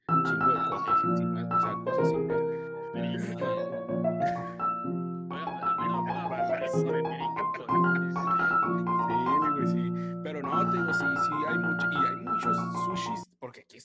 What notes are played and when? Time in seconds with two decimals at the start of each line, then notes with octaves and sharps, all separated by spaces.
0.08 C3 E3 E6
0.25 F6
0.41 E6
0.56 E6
0.72 C#6
0.88 E6
1.04 A#2 F3
1.51 E6
1.63 C#6
1.87 C5
1.98 C3 E3 A#4
2.14 G#4
2.30 A#4
2.94 A#2 F3
3.41 C5
3.57 C#5
3.72 C#5
3.88 A#2 F3 C#5
4.04 E5
4.20 F5
4.35 C#6
4.60 E6
4.83 C3 F3
5.31 C#6
5.47 G#5
5.63 E6
5.78 A#2 F3 C6
5.94 A#5
6.10 G#5
6.26 G#5
6.38 F5
6.49 E5
6.61 C5
6.73 C3 E3 G#4
6.89 A#4
7.05 G#5
7.20 A#5
7.36 C6
7.68 C3 F3 C6
7.84 F6
8.16 C#6
8.27 E6
8.39 F6
8.51 E6
8.63 A#2 F3 C#6
8.87 C6
8.99 A#5
9.10 A#5
9.26 C6
9.42 E6
9.58 A#2 F3
10.44 C#6
10.52 A#2 F3 E6
10.65 E6
10.77 F6
10.88 F6
11.00 F6
11.16 E6
11.32 C6
11.48 A#2 F3 F6
11.64 F6
11.79 F6
11.95 E6
12.27 E6
12.43 A#2 F3 E6
12.58 C#6
12.75 C6
12.90 C6
13.06 A#5